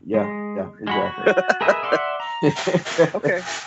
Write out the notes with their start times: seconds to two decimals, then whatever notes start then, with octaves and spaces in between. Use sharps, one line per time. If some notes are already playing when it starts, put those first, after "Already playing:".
0.14 G#3
0.87 G#3 F#4 B5
1.06 F#4
1.61 G#4 A#4 B4 D#5 E5
1.83 D5 E5 F#5 C6 D6
2.20 A#5